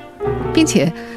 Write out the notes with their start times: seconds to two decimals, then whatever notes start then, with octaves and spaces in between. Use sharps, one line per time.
0.20 G#4
0.25 B2 G4
0.40 B2
0.45 A4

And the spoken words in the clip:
并且